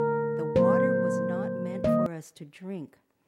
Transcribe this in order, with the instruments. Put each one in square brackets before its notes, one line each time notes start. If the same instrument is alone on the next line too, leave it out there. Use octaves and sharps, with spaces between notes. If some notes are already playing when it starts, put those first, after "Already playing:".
Already playing: [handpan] D3 A3 A#4
A#2 F#3 A#3 C5
D#3 G3 A#3 D#5